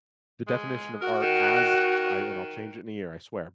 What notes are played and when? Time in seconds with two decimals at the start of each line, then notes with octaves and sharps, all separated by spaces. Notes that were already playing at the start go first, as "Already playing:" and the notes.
0.48 G#3
1.01 F#4 A#4
1.22 D#3